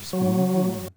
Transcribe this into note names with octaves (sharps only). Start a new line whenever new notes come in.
F#3